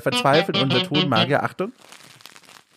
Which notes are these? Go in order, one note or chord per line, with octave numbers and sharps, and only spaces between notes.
B3
G3
G3
F3
F#3
F#3
F3